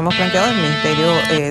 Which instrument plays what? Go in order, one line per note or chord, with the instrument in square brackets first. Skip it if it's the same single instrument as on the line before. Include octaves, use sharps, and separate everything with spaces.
[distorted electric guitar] A3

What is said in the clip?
hemos planteado, el Ministerio eh,